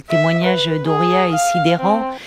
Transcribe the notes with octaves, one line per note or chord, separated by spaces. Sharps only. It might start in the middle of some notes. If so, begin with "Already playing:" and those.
E5
B4
G#4
F5
C4